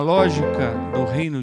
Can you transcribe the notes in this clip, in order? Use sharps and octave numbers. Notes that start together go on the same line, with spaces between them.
F2 A4
A3
C5
F2
C4
F2 C5